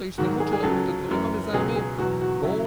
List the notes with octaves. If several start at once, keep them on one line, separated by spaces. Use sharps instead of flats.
G#2 D#3 F#3 F#4
G#4
G#4
C#2 C#3 F#3 A4
F#2 E3
C#2 B2 F#3 G#4
G#4
E2 B2 F#3 F#4
F#4
C#3 F#3 E4